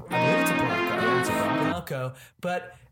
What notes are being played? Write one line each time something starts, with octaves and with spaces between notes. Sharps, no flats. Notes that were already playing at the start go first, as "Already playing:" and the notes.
F3 A#3 C#4 D#4
F3 A3 C4 F4
F#4
E3 A3 C4 D#4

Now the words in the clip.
I believe it's a Bronco. Mm-hmm. Yeah, it's a Bronco. Bronco, but.